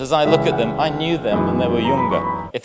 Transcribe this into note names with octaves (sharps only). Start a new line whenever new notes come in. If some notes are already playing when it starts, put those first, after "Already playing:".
C#2 C#3 E3 E5
F#5
F#2 E3 G#3 B3 D#4
A#5
B5
C#6
B5